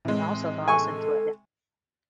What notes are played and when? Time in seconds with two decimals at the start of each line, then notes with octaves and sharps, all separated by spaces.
0.05 A2 C3 E3 G#3
0.68 A4 G#5 C#6